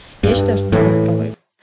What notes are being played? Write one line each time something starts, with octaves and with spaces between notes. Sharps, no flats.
G2
A2 E3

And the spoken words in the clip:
Я считаю, что это был прорыв.